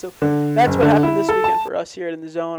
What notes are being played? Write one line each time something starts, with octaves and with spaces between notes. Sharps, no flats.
D3
F#1
D3
E4
A4
A5